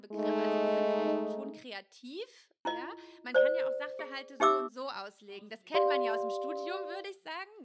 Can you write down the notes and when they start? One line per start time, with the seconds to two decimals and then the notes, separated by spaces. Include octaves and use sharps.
0.12 G#3 A3 D#4
2.65 E4 F4 D#5
3.34 C5 D5
3.99 G#4
4.40 D#4 G4 E5 D6 E6
5.74 G4 D5 F5 C6